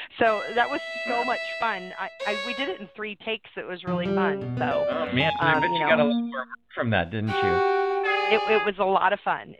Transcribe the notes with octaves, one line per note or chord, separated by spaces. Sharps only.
E5
C#5
F3
G3
B2
B3
D5
B3
F#2
G#5
D3
A#5
A#3
F#4 G4 G5
G#4 D5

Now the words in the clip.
So that was so much fun. I, I we did it in three takes. It was really fun. So Oh man, I Um, bet you know. got a lot more from that, didn't you? it it was a lot of fun.